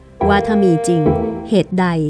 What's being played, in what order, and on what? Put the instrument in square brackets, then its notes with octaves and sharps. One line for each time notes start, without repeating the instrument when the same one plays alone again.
[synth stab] E2 E3 A3 E4 G4 [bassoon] A#3
[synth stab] E2 E3 A3 E4 G4